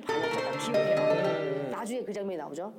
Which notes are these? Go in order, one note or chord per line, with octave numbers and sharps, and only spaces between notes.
A#2 A4
A#4
A3
C5
D3
G3 D#5
D3 D#5
A4
G3
G4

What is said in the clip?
반역자다. 기억해라. 음, 나중에 그 장면이 나오죠.